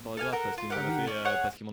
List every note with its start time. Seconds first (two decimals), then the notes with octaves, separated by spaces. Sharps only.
0.17 A4 F5 G#5
0.32 A4 A#4 F#5
0.58 F4
0.70 G4 A#4 F#5
1.07 C#4 D5
1.25 G#4 C#5 F#5